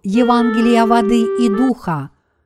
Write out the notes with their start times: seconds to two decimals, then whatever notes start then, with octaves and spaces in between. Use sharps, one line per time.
0.15 A#4
0.39 A4
0.62 G4
1.54 A4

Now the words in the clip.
Евангелия воды и духа.